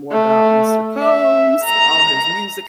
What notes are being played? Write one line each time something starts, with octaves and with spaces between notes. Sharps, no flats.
A3
E5
A#5